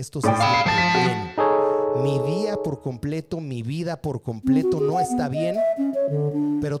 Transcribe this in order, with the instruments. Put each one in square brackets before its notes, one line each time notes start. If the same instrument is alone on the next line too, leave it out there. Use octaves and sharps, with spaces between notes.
[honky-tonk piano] A2 D5 G5
[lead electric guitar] F5 B5
[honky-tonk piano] C7
[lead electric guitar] F3 A5 [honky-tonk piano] A6 C7
[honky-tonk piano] B6
F#4
[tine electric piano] D#4 G#4 A4 C#5
[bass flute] C4
F#4
G#4
F#5
B3
D#5
E5
C#4
C#5
D3
D4